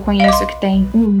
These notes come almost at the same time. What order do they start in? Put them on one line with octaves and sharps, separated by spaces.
F5 D#5 D6 C6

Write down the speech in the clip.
conheço que tem um